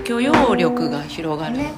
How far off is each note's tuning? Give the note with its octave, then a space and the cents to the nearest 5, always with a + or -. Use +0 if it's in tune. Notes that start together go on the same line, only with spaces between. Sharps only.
B3 -20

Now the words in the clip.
許容力が広がるよね。